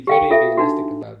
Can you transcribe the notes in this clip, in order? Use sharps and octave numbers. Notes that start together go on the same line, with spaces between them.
G4 F5 G5
F4 A4 E5
D4 D#4 F#4